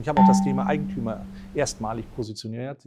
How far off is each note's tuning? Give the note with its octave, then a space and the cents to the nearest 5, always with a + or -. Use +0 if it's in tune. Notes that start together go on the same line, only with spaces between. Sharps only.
G3 -15 A5 +25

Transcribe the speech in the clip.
Ich habe auch das Thema Eigentümer erstmalig positioniert.